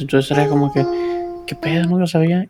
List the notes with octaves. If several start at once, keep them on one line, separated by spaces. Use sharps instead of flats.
G#4
F4
E4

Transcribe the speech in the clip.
Entonces era como que, ¿qué pedo? No lo sabía.